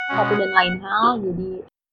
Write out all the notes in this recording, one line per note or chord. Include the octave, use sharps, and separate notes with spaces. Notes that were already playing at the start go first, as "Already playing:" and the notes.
Already playing: F#5
B2 G#3 C#4